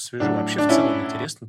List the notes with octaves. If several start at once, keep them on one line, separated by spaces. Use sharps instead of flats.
A2 F#3 A3 D4
D4
C#4 E4